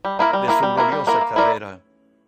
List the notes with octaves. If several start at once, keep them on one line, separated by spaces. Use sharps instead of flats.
G3
A#3 E4 A#4
G3
A#3 E4 A#4
G3
A#3 E4 A#4
G3
A#3 E4 A#4
A#3
E4 A#4 D5